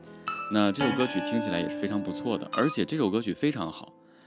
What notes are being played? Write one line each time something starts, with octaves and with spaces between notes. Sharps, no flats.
E6
C#3 B3 C#4
D4 G#5
D#6